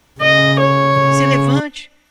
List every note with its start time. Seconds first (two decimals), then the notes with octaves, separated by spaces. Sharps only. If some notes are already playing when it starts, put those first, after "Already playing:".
0.21 C#3 D#5
0.61 C#5
1.02 C#3